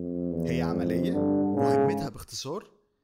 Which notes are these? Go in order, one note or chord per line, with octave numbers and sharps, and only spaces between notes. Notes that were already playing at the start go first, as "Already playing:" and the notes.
Already playing: F2
E2
F2
G2 D3
G#2 C#3